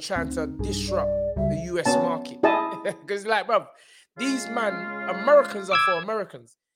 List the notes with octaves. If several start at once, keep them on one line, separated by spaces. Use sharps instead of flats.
D2 C4 D#4
B1 G2 G#4
D5
C#2 F#3 G3 E5
B3 C#4 A5
E4 G#4 D#5 A5
C#3 G#3 F4
D6 E6 G#6